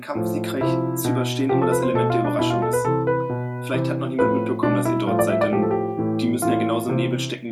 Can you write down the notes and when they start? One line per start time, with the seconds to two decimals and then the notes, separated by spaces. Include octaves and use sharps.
0.15 A2 F3
0.61 C3 F3 E4
1.05 B2
1.49 C3 F3 G4
1.62 A4
1.72 B4
1.83 C5
1.94 B2 A4
2.10 F4
2.24 D4
2.39 B2 E4
2.50 F4
2.62 A4
2.73 B4
2.84 C3 E3 A4
3.07 B4
3.29 B2
3.74 C3 E3
4.19 A2 F3 B4
4.63 B2 D4
4.85 E4
5.07 A2 F3 F4
5.19 D5
5.29 E5
5.41 D5
5.52 A2 F3 G4
5.62 A4
5.71 G4
5.97 A2 E3
6.42 A2 E3 F4
6.87 C3 E3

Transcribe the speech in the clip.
Kampf siegreich zu überstehen, immer das Element der Überraschung ist. Vielleicht hat noch niemand mitbekommen, dass ihr dort seid, denn die müssen ja genauso im Nebel stecken